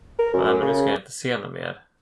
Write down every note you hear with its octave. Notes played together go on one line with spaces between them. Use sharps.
A#4
F#2
C#3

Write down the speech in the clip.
Och nej, men nu ska jag inte se några mer